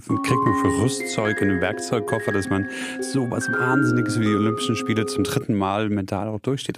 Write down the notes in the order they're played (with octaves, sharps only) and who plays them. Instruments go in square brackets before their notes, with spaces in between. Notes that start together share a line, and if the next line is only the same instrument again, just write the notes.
[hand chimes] C#4 C#6
G#4 C6
C#4 A#6
G#4 A#6
C4
F4 C7
F4
G#6
G#4 A#6
C4
F4
G#4
G4 G#6
A#6
G4 G#6
C4
C4
C4
G4
G4
C4
G6
G#4 F6
D#4
C4
C4
G#4 D#6
G#4
C4
C4
G#4
G#4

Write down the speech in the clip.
kriegt man für Rüstzeug in einem Werkzeugkoffer, dass man so was Wahnsinniges wie die Olympischen Spiele zum dritten Mal mental auch durchsteht?